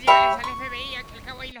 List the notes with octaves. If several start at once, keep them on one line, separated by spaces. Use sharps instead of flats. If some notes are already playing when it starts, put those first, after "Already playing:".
G4 C#5 E5 B5
C#6